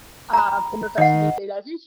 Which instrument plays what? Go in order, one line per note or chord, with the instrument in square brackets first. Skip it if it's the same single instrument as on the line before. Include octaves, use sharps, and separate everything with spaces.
[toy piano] A#5 B5
[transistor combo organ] D#3 [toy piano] D#5 F#5